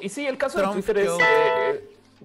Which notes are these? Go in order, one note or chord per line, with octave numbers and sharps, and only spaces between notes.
B4 E5 A5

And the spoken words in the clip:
Y sí, el caso de Twitter es, eh, eh,